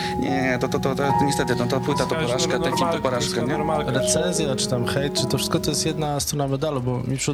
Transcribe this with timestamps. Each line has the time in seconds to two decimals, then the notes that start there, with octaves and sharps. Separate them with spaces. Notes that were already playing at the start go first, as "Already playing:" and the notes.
Already playing: E2 B2 F#3 G#5
0.28 E2 F#5
0.68 B2 F#3
1.04 G#5
1.09 E2 A#5
1.50 B2 F#3
1.90 E2 B5
2.32 B2 F#3
2.72 G#2 A#5
3.13 F#3
3.53 G#2 G#5
3.73 E5
3.94 F#3 D#5
4.14 A#4
4.35 G#2 G#4
4.76 F#3
5.16 G#2 E4
5.57 F#3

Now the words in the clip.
nie, to, to, to, to, to niestety, no, ta płyta to porażka, ten film to porażka, nie? Recenzja, czy tam hejt, czy to wszystko to jest jedna strona medalu, bo mi przyszło